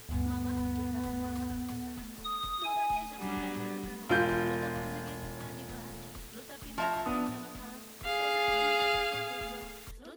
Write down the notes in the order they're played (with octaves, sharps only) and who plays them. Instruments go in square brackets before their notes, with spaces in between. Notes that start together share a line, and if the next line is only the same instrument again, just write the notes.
[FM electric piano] D2 G2 [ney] B3
[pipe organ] D#6
G#5
[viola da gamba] F#3 G3 D4
[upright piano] E1 F4 G6
[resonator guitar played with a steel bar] F3 E5 A#5
[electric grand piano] B3 D4 D#6
[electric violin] G#4 F5